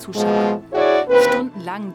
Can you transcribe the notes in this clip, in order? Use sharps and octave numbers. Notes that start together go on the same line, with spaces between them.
B2 F3 G#3
E4 F#4 G#4 C#5 D5
D#2 C4 B4